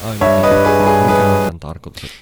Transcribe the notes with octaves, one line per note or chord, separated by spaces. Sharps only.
G2 C#5 E5
B4 D#5
G2
G#4 B4
G2
G#4
G2 G#4 B4